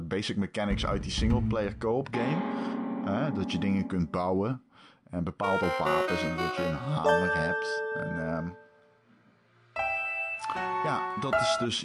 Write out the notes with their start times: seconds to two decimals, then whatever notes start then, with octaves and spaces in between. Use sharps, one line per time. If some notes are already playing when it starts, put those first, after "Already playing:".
0.70 A1 D2
0.88 C2 D3
1.01 E2
1.18 A#1 F2
1.30 A2 A3
2.14 G3 A#3 C4 C#4 G4 G#4
5.43 A#4
5.62 C4
5.85 F#3
6.08 D#4
6.38 F#4
6.56 C#4
7.04 A4 D5 A5 G6
9.76 E5 G5 E7
10.40 A5
10.55 F#3 F#4 C#6
11.33 E5 G#5 F6